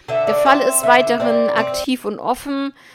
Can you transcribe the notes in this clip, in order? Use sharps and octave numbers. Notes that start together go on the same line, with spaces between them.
D3 E5
D5
C4 E5
D3 E5
C4 D5
C4